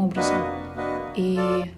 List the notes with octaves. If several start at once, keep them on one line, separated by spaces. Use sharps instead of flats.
A#3 D4 F#4 B4 D#5
A#3 D4 F#4 B4 D#5
F4 A4 D5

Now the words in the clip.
образом и